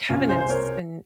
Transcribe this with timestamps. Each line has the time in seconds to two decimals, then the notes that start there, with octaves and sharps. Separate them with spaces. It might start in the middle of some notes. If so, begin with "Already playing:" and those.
0.09 C2 C#4 F4
0.29 C2 G#4 C5
0.40 C5
0.49 C3 A#4 C#5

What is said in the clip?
covenants and,